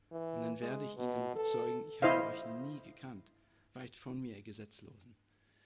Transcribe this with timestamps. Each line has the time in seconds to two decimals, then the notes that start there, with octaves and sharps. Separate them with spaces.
0.12 E3
0.62 G#3
0.97 B2
1.36 A4
2.02 E4 C5 D#5 F5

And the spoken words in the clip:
Und dann werde ich ihnen bezeugen, ich habe euch nie gekannt. Weicht von mir, ihr Gesetzlosen.